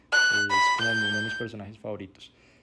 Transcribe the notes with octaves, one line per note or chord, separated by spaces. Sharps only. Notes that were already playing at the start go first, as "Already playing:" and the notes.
F#6
B5
G6